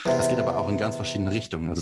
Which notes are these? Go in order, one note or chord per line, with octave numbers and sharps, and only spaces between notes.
E2 C3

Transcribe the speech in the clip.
Das geht aber auch in ganz verschiedene Richtungen. Also